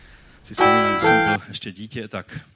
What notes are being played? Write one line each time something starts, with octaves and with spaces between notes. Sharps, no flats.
E4 F#4 D5 G5
E3 A4 F5 G5